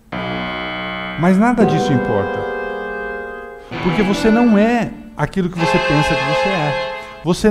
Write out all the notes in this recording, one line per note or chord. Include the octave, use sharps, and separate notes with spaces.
B1
G3 A#3 B3 G4 G#4 C5 F#5
B2 E3
E3
D4
A3 G#4 C5